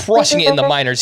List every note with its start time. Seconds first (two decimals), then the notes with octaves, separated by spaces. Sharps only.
0.16 D4
0.31 D4
0.46 C#4
0.62 C#4